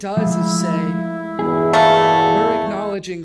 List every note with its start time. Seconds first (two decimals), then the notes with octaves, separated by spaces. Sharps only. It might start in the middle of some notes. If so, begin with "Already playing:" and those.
0.17 F3 G#3 A3 E4
1.39 E2 G2 B2 G#4
1.73 A3 A#3